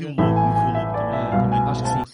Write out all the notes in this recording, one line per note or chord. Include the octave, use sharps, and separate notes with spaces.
A1 A2 E3 E5
G#5
G#5
E5
D5
E5
C2 B2 F5
G#5
A5